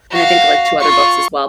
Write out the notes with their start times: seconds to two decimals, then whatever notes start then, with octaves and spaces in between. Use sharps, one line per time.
0.11 F#4 F5
0.80 F4 C#6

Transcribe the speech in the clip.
And I think like two other books as well.